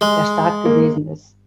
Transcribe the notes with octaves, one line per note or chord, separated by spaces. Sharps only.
G#3
A#3